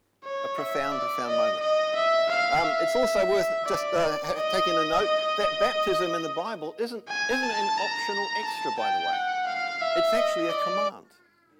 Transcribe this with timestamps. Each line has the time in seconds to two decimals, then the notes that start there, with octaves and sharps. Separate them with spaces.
0.24 C#5
0.58 E5
0.92 D5
1.27 D#5
1.60 D#5
1.95 E5
2.30 F5
2.64 E5
3.66 D5
4.34 D#5
5.03 D#5
7.09 G#5
7.43 A5
7.77 A#5
8.45 A5
8.80 G5
9.13 F#5
9.47 F5
9.81 E5
10.16 D#5
10.49 D5